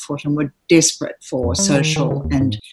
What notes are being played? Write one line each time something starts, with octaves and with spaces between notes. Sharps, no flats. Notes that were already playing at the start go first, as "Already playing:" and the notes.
F2
G3
D#3
D#3
C#3
D#2
G#2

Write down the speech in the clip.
foot and were desperate for social and